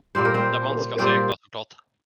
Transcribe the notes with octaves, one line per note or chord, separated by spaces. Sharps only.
A#2 G3 A#3 C5
A#4
C4 C5
A#2 G3 A#3 C4 C5